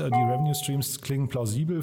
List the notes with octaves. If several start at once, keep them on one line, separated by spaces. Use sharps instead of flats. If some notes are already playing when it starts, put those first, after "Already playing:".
G#4 F#5 C6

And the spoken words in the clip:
Äh, die Revenue Streams klingen plausibel.